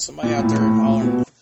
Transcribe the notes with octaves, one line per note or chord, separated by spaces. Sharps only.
A#2
A2
A2
A#2
B2